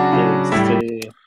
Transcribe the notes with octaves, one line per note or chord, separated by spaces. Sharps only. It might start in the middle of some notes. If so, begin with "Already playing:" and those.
Already playing: C#3 F#3 D4 F#4
C#3 F#3
A2 G3 E4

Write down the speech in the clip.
Este,